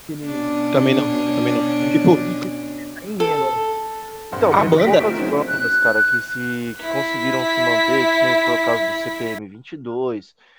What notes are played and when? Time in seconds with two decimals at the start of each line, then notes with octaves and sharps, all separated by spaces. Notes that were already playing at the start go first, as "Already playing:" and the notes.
0.25 B2 C#4 D4
3.20 A4
4.32 A#1 G2 C4 F#5 C6
4.51 G1 C#3 E3 D#5 C#7
4.78 A#6 B6 D7
5.00 A3 C4 F4 F#4 A#4
5.18 E3 F#3 G#3 C4 C#4 D#4
5.48 F#6
6.81 E4 B6